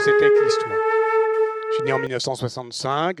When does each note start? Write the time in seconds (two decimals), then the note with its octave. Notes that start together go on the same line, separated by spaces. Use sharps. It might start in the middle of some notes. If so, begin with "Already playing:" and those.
Already playing: G#4
0.35 A#4
0.39 A4
1.34 A4
1.83 A#4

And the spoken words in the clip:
c'était que l'histoire. Je suis né en 1965,